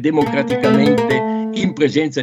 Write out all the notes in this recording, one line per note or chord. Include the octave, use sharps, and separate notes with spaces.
A3
A#3
B3
A3
A#3
B3
A#3
A3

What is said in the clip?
democraticamente in presenza